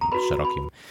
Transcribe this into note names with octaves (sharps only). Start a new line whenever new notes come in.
A#5
F#4 B4 B5
B5